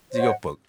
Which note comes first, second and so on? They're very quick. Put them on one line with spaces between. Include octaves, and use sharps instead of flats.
C5 C#5 D#5 F#5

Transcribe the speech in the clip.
授業っぽい。